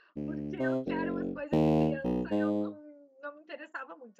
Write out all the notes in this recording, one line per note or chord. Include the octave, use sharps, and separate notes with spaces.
D2
C3
F#1
D#2
B1
G#2